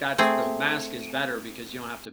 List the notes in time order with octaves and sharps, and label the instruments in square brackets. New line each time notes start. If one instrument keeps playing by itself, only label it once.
[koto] A3 C4 G#4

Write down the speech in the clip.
that's the mask is better because you don't have to